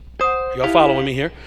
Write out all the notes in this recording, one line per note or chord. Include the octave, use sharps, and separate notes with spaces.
C5 F#5 D#6
E4 G4 F5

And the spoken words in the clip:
Y'all following me here?